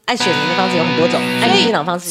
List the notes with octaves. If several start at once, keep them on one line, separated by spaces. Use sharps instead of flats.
F#3 B3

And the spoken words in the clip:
爱选民的方式有很多种，爱民进党方式。